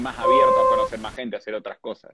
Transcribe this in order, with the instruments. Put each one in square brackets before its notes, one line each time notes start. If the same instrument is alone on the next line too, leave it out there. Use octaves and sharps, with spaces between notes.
[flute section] C5 C#5 C6